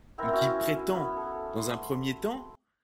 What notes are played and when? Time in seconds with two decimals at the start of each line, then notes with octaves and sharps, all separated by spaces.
0.18 B3 C4 E4 A#4
0.33 C#4 E4 F#4
0.95 B3
1.17 A4
1.58 C6